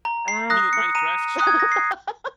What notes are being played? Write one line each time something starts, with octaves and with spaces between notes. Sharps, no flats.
A#5
C7
D#6 F#6 A#6
C#7
A#5 D#7
D#6 F#6
G#6
A#6
C7